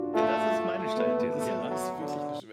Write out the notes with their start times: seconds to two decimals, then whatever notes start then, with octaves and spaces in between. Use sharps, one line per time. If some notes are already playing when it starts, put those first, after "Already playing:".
Already playing: D4 F4 F#4
0.14 A3 F4
0.76 A3
0.97 B3
1.17 B3
1.38 A3
1.69 F#3
2.00 D3